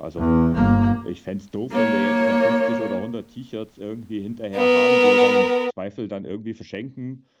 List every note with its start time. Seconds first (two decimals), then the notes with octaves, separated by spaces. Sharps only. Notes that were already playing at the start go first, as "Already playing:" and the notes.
0.18 E2
0.55 G1 A#3
1.71 A#3 C#5
4.56 B3 A#4